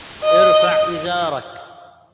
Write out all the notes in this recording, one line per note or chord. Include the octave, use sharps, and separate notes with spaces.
D#5